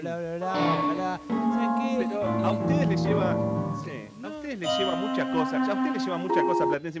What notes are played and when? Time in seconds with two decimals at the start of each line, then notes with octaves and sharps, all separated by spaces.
0.41 A3
0.55 E3 D4 C#6
1.30 A3 A#3 C#4 G#4
1.49 C5 F5 G#5
2.22 A2 A3 D4 F4 C7 D7
2.60 E2 A#2 E3 F#3 E4 F#4
3.05 D#2 A2 F3 G3 C#4 D4 D6
3.55 D3 D#3 C#5
4.64 C4 D#5 F5 B5
6.29 F4 G#4 A#5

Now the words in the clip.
bla, bla, bla, ojalá. ¿Saben qué? Pero a Eh, ustedes les lleva. Sí, a ustedes les lleva mucha cosa. Ya a ustedes les lleva mucha cosa Platense.